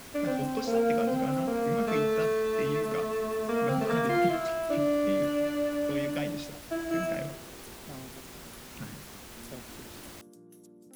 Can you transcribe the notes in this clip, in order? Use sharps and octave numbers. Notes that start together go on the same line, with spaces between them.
D4
C4
A#3
C4
A#3
A3
A#3
C4
A3
A#3
F4
E4
D4
E4
E4